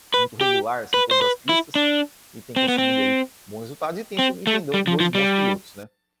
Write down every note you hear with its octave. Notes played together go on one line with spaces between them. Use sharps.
B4
G4
B4
C5
B4
E4
D4
C4
B3
C4
C4
A3
G3
F3
F3
G3